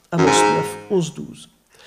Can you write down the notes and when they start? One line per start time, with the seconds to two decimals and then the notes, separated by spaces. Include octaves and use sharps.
0.18 F#2
0.26 G#2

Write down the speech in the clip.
Amos 9, 11, 12.